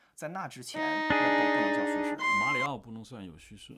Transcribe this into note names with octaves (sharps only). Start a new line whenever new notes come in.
D#4
D4 G#4
C6